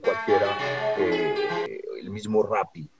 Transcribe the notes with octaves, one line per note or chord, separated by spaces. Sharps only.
A3
F#2
F#4
B2
G#3
G2
G#4
G4
E3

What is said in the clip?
cualquiera, eh, el mismo Rappi.